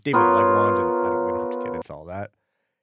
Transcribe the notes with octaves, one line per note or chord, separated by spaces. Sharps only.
B3 F4 A#4 C#5